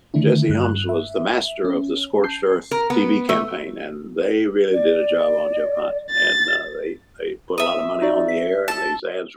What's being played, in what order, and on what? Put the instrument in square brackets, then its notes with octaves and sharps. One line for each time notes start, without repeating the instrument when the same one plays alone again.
[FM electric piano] D3 D#3 A3 D4 E4
G2 F#6
E5
C#4
A5 G6 C7
[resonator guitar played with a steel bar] A#4
B3
A3
[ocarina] D5
[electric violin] A6
[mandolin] E5 D#6
[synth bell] D#4 F#4 D5
B6
[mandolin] A4 A5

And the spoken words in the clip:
Jesse Helms was the master of the Scorched Earth TV campaign, and they really did a job on Jim Hunt. And uh, they they put a lot of money on the air, and these ads